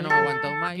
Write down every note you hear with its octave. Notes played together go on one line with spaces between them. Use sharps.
A4